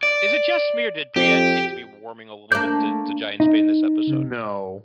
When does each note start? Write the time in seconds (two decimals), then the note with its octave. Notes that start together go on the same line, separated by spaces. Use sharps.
0.03 D5
1.16 F2 G4
2.52 A#3 D4 G6
2.67 A3
3.40 D#4